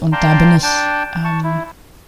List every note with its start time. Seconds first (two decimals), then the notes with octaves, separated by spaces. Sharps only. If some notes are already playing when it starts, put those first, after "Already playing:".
0.12 D5 F5 G5 A5 A#5 C6
0.63 D4 G5 A5
1.24 A5 C#6
1.44 E4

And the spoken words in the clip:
Und da bin ich, ähm,